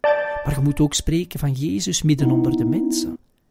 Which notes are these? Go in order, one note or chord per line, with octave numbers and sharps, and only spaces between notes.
D5 A5 G6 A6 D7
B3 D#4 E4